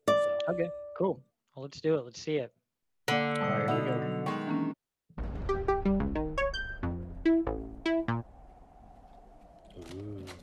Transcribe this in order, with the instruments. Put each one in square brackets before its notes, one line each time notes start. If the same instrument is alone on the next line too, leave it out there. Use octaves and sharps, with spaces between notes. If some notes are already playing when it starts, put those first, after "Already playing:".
[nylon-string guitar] D5
[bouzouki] D3 [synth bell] A#3 C#7 [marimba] D5 F#5
[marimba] B2 G3 G#3 [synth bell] A5 D#6
[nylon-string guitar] B2 [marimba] D#4 E5 [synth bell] F#5 E6 F7
[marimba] F#3
[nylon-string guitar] D#3 G#3 [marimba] G5 C#6
[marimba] E3 A#3 C#4 [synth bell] D4
[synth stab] G4
G4
G3
C#2
D#3
C#5
G6
F2
E4
A1
E4
A#2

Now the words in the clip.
So Okay. Cool. Well, let's do it. Let's see it. all right, here we go. Ooh,